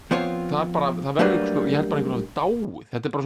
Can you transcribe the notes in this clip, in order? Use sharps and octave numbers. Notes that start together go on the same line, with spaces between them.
F3 B3 C4 F4 C#5
F#3 G3 A3 A#3 D4 B4